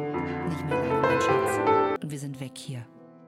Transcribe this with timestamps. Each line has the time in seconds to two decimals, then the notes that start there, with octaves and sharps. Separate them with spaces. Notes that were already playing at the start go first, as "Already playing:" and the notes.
Already playing: D3
0.14 F2
0.43 F2
0.71 A2 B4
0.90 A4
1.00 A2 C5
1.10 B4
1.28 A2 G4
1.48 G4
1.57 D4
1.67 A4